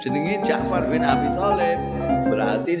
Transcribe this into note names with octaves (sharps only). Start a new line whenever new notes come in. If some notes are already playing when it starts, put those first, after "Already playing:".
Already playing: G#5
G3
G3
A#3 G5
C2
D5
B2 D#5
B3 E5
F5
C#2 F#5
C#2 F5
G#3 G5
G#5
G#3 G5
C#2
C#2
E5
C3 F5
C3 C5
A#3 C#5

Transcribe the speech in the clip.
Jenenge Ja'far bin Abi Thalib berarti